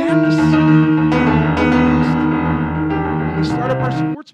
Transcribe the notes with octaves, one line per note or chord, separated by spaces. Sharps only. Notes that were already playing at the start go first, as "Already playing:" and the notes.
Already playing: E4
D#3
D#3
D#2
D#2 D#4
D#3
D#3
D#2
E1 B3
D#2 A3
E1
D#3 B3
E1 B3
D#2
E1
D#3
E1
D#2
E1
D#3
E1 G4
D#2
E1
D#3
C2
C3
C2
D#3